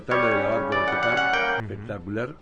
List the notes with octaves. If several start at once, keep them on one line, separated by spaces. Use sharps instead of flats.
G3 C#5
C#4
C#3
E3 D5
G3 F#5
F#5
C#4
F#5
A#3 G5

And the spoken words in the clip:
tabla de lavar para tocar, espectacular,